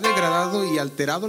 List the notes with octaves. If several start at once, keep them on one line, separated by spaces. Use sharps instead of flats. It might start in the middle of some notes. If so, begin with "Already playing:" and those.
F4 C5 G5 C#6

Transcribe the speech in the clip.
degradado y alterado